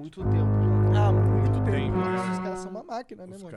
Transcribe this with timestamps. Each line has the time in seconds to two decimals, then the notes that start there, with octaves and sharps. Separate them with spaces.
0.18 G#1
1.89 F#3